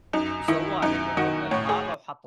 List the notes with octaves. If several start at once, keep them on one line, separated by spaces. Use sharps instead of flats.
F#2 D#4
D#3 E4
F#2 D#4
D#3 F#4
A2 C#5
G#4